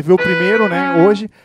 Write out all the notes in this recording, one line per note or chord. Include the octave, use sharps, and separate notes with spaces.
B4
C#4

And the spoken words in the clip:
ver o primeiro né, hoje,